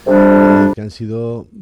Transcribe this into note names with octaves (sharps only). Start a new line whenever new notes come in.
F2 C3 G3 D4